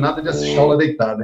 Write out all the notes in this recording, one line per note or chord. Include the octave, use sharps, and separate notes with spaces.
D2 D3